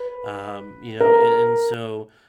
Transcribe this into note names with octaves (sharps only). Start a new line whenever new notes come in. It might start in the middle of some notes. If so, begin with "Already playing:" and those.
Already playing: B4
A#4